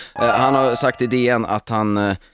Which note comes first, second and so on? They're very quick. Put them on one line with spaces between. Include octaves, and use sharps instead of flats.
G#5 D6 F5 F6 E5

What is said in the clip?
Eh, han har sagt i DN att han eh,